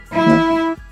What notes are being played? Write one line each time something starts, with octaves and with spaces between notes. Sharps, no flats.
E4